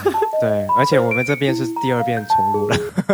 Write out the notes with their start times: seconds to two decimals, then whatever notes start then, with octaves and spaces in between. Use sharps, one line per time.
0.14 A5
0.33 D#5
0.69 B5
0.92 C5
1.11 D7
1.29 C#7
1.48 E4
1.76 A#5
2.00 F5
2.17 G6
2.30 A5
2.54 G#4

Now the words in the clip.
嗯对，而且我们这边是第二遍重录了，